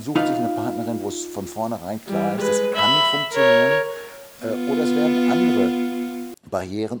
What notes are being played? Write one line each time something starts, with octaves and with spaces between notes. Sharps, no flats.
D#4 F4 B4 F5
E3 G3
G#3 B4
E5 B5
A#4 C#5
B3 F4